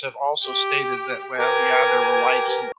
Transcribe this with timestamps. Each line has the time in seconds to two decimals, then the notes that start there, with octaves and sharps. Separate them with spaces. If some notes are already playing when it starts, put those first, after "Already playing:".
0.45 G4
1.39 G4 A#4 B4 G#5